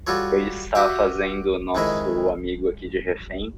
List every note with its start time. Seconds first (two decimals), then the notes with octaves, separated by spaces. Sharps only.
0.07 G3 F4 F#4 A4 C#5
0.75 F#4 G4 E5 G5
1.75 F2 D#3 G#3 E4 D#5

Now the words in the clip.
Ele está fazendo nosso amigo aqui de refém.